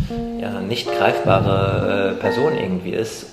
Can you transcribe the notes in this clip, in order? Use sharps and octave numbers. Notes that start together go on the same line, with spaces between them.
A#3
F4 G#4 D5 F5
A#1 G2 A#2 D#3
A#3 C#4 B4
B3 A#4 A5 A#6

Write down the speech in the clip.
ja, nicht greifbare äh, Person irgendwie ist.